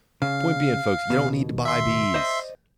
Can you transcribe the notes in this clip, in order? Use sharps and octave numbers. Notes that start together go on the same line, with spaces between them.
C#3 F5
D#2 B2
E5 C6
C5 D5 D#5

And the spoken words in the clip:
Point being, folks, you don't need to buy bees.